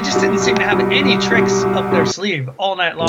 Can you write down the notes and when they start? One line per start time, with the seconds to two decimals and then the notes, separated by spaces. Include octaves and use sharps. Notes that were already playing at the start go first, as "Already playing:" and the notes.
Already playing: C2
0.11 B2 G3
0.41 C2
0.71 B2 G3
1.02 C2
1.31 B2 G3
1.61 C2
1.91 B2 G3